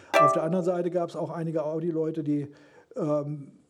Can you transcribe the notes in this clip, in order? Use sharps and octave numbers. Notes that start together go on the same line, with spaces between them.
G4 D5 E5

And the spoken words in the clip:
Auf der anderen Seite gab es auch einige Audi-Leute, die ähm,